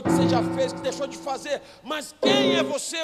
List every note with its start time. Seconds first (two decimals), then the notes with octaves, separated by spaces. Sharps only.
0.05 E2 A2 C#3 F3 F#3
2.23 C3 G#3 A3 C#4 G#4 C5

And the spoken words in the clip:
o que você já fez, o que deixou de fazer, mas quem é você